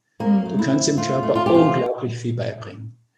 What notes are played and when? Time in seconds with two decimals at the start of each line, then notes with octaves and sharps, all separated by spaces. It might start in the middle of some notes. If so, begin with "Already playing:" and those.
0.19 F2 A#3
0.45 A3
0.59 E4
0.72 F2
0.97 A3 F4
1.23 A3
1.35 F4
1.46 F2 G4
1.54 F4